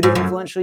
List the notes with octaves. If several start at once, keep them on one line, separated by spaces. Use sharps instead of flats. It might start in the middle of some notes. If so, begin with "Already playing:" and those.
G#2
F#2